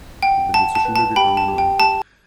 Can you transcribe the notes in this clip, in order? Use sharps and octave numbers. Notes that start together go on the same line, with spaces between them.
F#5 G5
F#5 A5
A5
B4
A5
G4 G5 B5
A5
G4
G5
G4 A5